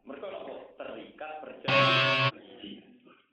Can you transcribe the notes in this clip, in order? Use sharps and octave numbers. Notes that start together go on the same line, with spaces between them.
C3 C#5